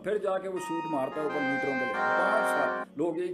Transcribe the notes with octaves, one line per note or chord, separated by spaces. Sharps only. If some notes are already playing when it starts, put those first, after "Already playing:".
A#5 D#6
F4 G#4
C5 G5
G#3 C4 F#4 A#4 D5 G5